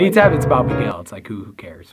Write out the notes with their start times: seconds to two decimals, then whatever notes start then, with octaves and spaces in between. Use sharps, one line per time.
0.21 F#1 D2 B2
0.70 D#4 F4 G#4 A#4 C#5